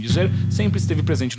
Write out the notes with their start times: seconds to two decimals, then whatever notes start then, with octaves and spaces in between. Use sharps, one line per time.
0.09 G2 B2 E3 F3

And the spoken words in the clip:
dizer, sempre esteve presente